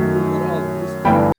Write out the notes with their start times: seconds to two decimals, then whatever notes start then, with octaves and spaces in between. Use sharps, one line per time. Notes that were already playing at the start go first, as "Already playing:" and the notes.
Already playing: F#2 D#3 F#3 A3
1.05 G1 G2 E3 A3 G5 B5